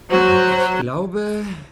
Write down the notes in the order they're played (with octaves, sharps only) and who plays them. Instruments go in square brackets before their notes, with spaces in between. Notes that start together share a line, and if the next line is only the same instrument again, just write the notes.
[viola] F#3 [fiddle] F#4 [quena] C5